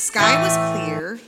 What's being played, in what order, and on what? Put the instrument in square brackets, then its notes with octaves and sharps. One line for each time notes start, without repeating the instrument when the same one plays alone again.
[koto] A2 E3 A3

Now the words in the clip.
sky was clear